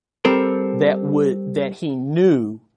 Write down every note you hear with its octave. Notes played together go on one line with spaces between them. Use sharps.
G3 C4 A4 A#4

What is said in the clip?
that would that he knew